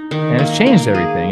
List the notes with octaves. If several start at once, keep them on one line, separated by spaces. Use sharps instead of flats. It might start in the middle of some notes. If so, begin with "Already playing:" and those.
Already playing: D#4
D#3
A#3
A#3
G#4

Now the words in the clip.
and it's changed everything.